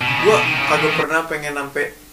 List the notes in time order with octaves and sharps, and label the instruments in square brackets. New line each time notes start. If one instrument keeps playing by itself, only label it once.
[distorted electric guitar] B2
C#3
B2
B2
D#3
C#3
E3
D#3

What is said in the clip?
gue kagak pernah pengen sampai